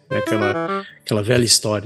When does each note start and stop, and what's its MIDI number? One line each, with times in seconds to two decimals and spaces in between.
0.11 0.26 72
0.26 0.39 64
0.41 0.53 66
0.54 0.67 52
0.68 0.77 55